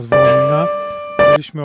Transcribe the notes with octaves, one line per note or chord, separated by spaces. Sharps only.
D5
D5